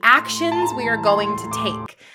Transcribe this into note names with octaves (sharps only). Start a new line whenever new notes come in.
A2 C6
A2
A5
A2 A#5
E3
A2 C6
A2
A2 D6